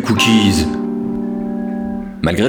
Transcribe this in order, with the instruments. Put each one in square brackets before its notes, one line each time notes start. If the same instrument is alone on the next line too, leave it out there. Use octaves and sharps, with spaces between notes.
[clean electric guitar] G3 A#3 D4 F#4 G5 C6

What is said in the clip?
cookies Malgré